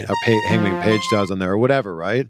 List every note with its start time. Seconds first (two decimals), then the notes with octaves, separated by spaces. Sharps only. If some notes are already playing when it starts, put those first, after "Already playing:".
0.12 A#5
0.50 F3
0.90 C6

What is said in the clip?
or pa- Hangman Page does on there or whatever, right?